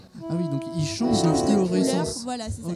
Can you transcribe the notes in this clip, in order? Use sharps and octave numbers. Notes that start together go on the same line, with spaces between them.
E4
D3 F3 C4 E4 F#4
B2 D#3 A3